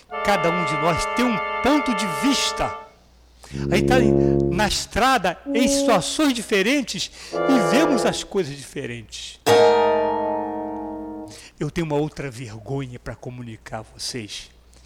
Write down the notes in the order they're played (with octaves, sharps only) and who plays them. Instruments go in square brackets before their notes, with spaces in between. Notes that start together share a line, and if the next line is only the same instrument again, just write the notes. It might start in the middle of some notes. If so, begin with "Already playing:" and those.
[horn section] G#3 A4 D5 F5
[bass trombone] C#2
C#4
[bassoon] F2 [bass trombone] E3 [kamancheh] D5 F5
[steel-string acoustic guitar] G#2 A3 A#4 D#5 G#5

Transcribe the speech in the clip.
Cada um de nós tem um ponto de vista. A gente está na estrada em situações diferentes e vemos as coisas diferentes. Eu tenho uma outra vergonha para comunicar a vocês,